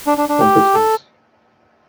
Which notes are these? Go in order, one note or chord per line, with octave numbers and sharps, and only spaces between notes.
D4
D4
D4
G4
A4